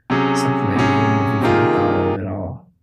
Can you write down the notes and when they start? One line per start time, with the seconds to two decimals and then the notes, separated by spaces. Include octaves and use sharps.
0.10 C3 F#3 C#4 G#4
0.76 C3 F#3 C#4 G#4
1.41 C3 D#3 A#3 F4 G#4